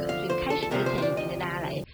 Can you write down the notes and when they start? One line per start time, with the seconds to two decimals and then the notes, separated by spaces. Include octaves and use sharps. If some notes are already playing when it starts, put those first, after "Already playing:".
Already playing: D2 D3 F3 C4
0.09 F5
0.30 C5
0.50 A4
0.63 A4
0.71 D2 C3 F3 C4 A#4
0.86 C5
0.98 C5
1.02 D5
1.17 D#5